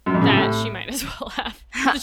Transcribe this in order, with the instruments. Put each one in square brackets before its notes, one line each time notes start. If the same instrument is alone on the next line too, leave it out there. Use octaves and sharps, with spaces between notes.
[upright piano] F#2
F2
C#3
C3
A2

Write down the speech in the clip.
that she might as well have.